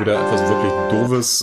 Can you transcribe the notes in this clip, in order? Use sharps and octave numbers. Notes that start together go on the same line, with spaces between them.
G3 D4 F4 G4 C5
G3 D4 F4